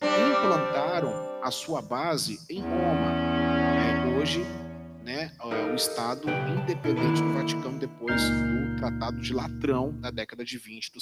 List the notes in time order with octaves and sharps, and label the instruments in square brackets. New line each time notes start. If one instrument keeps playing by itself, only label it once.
[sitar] G3 C4 D4
[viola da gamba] E2 C#4
[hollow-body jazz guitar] D#4 G4 A4 A#4 D#5 F5
B1 C#3 G4 B4 D5 G5
A5
B2 E4 A4
D3 D#3 A#3 E4 B4
[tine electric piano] C#2 A#2 D#4 F6 G6 C7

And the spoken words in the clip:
implantaram a sua base em Roma. É, hoje, né? O Estado independente do Vaticano depois do Tratado de Latrão da década de 20 do